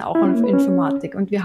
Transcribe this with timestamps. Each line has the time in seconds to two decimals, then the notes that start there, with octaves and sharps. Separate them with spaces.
0.15 E4
0.25 C#4
0.34 A#3
0.44 B4
0.53 C#4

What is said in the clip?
auch auf Informatik und wir